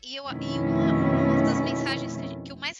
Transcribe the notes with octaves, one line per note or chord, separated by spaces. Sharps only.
F2 B2 D#3 A3 C#4 E4